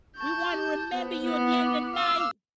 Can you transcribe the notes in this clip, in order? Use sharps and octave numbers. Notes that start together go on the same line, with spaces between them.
A5 C#6 G6
G4
B3 C5
B3 E4
D6
F5 E6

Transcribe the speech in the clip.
We want to remember you at the end of the night.